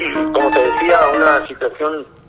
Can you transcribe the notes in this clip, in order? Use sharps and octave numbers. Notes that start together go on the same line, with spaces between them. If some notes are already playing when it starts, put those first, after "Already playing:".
Already playing: A#4
D#4
D#4 A5
A5
A#4 A#5
A5
A#4 F5
D#5
D#4 D5
D#5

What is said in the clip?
como te decía, una situación